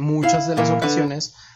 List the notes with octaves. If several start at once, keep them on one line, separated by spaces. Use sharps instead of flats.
E4 F5
A#2 E3 A#3
D3 B4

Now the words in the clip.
muchas de las ocasiones